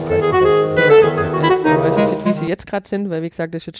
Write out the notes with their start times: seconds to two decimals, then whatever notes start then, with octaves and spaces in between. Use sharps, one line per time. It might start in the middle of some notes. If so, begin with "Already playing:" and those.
Already playing: E2 D#3
0.09 A4
0.21 G#4
0.33 F#4
0.41 G#2 D#3 G#4
0.77 B4
0.90 A4
1.02 E2 G#4
1.05 D#3
1.18 G#4
1.34 F#4
1.42 E4
1.49 F#4
1.64 D#2 C#3 E3 D#4
1.96 G#3
2.26 D#3 G#3